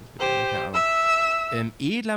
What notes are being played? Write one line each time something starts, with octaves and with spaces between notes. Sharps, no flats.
G4 C5
E5 E6